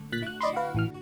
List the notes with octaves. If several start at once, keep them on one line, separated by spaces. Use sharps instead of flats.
A#2 F#6 A6 B6
F#6
D5 D#5 B5 C6
B4 F5
A1 E3 F6